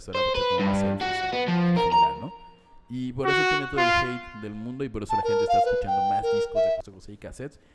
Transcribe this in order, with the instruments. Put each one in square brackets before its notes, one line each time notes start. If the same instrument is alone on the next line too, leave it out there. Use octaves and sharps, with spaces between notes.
[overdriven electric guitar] C5
B4
G2
F#4
B3
F3
A#4
A#5
[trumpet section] F#4
F4
[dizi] A5
A#4
F5
B4
G5
A#4
E5